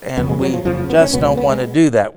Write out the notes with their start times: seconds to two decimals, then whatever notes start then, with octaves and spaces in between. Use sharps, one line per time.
0.17 F#1 F2 C#3 B3
0.29 G#3
0.41 F#3
0.53 F3
0.65 F#1 F2 C#3 F3
0.90 B3
1.01 C#4
1.14 C#2 B2 B3
1.25 C#4
1.37 B3
1.49 G#3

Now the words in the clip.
And we just don't want to do that.